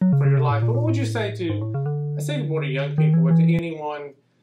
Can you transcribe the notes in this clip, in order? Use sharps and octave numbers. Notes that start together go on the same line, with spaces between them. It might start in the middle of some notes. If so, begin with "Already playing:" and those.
F#3
C#3
C#3
C3
A2
A#2
A#2
A2
G#2
A2
C#3
D3
D#3
E3
E3